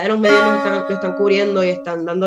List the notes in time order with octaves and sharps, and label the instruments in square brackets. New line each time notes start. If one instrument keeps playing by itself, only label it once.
[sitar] C#4 D#5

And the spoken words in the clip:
de los medios lo están, lo están cubriendo y están dando